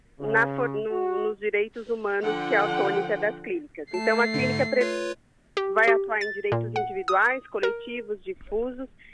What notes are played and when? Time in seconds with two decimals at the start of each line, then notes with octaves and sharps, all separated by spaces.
0.20 C#3
0.91 F#4
2.23 D3 F3 F#5 G5
3.94 A3 A5 C7
4.34 G#2 D3
4.81 F4 B4 C#5
5.57 G4
5.88 G4
6.21 A6
6.52 A#2
6.76 F#5
7.08 D#6
7.63 A#4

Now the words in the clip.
na, no, nos direitos humanos, que é a tônica das clínicas. Então, a clínica vai atuar em direitos individuais, coletivos, difusos,